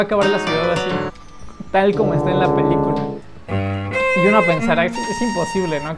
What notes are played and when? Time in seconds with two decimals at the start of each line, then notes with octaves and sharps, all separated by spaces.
0.21 F#3 G#3 D#4
0.47 A#1 D5
0.63 B4
0.76 F#3
0.90 G#2 D3
1.93 C#2 D3
3.48 G2
3.93 C5
4.59 A#3
4.93 A#5